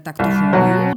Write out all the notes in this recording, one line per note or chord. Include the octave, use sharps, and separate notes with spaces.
C2
B2 F#3